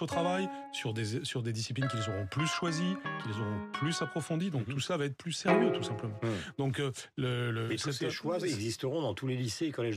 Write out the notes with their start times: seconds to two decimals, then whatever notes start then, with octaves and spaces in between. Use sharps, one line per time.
0.12 C#4
1.82 C#5 E5 E6
2.39 F5 C6
2.67 C#4 D5
3.05 D#3 G3 C#5
3.21 G#3 A#4
3.75 F#4 C#6
5.48 F3 E4 F#4 G#4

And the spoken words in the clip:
au travail, sur des, sur des disciplines qu'ils auront plus choisies, qu'ils auront plus approfondies. Donc mhm. tout ça va être plus sérieux, tout simplement. Donc euh, le, le et tous ces choix existeront dans tous les lycées et collèges